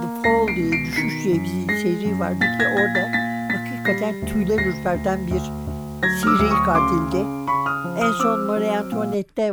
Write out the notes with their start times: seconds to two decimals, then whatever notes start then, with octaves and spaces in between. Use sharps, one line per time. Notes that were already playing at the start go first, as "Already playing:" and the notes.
Already playing: A#3
0.24 C#2 A#6 C7
0.48 C7 D7
0.60 B2
0.72 C7 D7
0.93 C7
0.96 D#3 B6 C#7
1.32 F#2
1.69 G#3 A#6 C7
2.05 F#2
2.41 A#2 A6 B6
2.60 G#6 A#6
2.77 A#2 G#6 A#6
2.95 A6 B6
3.13 A#2 A6 B6
3.50 A#2 A6 B6
3.85 G3 A#6 C7
4.22 D2
4.58 D2 A#6 C7
4.95 D2
5.31 D2
5.67 D2
6.02 F#3 G#6 A#6
6.23 F6
6.27 D6 E6
6.39 D2
6.51 C#6 D#6
6.75 C#3 C6 D6
7.12 C#3
7.47 C#3 B5 C#6
7.66 D#6 F6
7.84 F3
8.01 D#6 F6
8.19 C4 D6 E6
8.56 F#3
8.92 A#2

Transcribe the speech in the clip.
The Fall diye, Düşüş diye bir seri vardı ki orada hakikaten tüyler ürperten bir seri katildi. En son Marie Antoinette'de